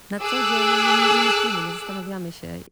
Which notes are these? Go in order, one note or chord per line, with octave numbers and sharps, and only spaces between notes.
G#4 A4 D6 E6 F#6